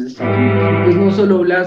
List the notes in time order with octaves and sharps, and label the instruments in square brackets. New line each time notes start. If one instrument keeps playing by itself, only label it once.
[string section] G#2 E3 G3